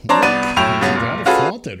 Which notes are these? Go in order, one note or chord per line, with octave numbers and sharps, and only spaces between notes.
C4 D4 C5 C#5 A5 A#5
C2 B3 D5 D#7
F#2 A2 E4 G5 F7
G2 C#3 F#3 B3
F1 A#2
C#4 F4 F#4 G#4 A4 B4